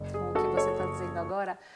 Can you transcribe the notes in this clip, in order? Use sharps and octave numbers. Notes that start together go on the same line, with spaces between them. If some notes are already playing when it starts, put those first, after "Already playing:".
Already playing: F#1
G#4
F#1 F#4 A4
A4 C#5
F#1